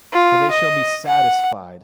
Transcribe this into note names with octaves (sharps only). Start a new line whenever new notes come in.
F4
D#5
F#5